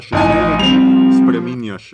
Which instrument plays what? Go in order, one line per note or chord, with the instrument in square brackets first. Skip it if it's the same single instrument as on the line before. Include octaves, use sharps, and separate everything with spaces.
[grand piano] A1 D#4 G#5 [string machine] F3
[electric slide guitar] G3 C4 [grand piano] F7